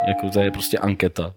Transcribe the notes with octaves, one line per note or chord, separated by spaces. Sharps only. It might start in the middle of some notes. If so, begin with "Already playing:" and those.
Already playing: A#4 F5
D4
D4